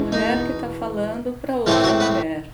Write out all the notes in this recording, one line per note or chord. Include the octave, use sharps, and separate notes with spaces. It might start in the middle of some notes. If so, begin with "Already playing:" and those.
Already playing: E2 B2
D#4
A2 E3 F3 A3 C4 F4
F#3 F#4
B3 B4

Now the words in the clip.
mulher que está falando para outra mulher.